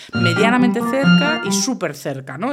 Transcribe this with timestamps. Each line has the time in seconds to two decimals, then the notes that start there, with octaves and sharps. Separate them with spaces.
0.14 A#2 F6
0.36 G3 D4 G4
0.59 G3
0.80 A#3 F4
1.02 F3 F6
1.24 A#3 F4
1.46 G3